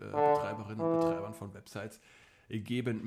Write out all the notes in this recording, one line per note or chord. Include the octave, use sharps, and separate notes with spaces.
D3
E3